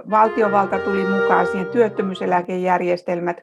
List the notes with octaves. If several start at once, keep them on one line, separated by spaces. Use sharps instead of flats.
C#2 F4
F4 G#4
C3 F3 G4 A#4
G4 A#4
F2 G4 A#4
C3 G3
F2
G3
C3
C3 F4 G#4
D#3 G3 C#4